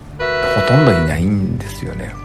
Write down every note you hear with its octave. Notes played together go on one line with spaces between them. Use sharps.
F#4 A#4 B4 E5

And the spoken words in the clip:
ほとんどいないんですよね。